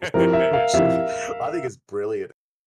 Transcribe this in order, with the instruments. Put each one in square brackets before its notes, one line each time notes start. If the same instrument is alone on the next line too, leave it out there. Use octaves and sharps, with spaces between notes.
[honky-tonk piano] F3 C4 E4 G4 [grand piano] A#4
[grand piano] E5
F5
[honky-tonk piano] F3 C4 E4 G4 [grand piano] E5